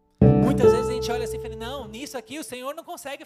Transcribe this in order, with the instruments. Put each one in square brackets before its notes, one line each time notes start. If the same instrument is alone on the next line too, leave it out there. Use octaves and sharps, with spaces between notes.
[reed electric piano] C2 [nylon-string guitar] D3
[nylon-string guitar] A4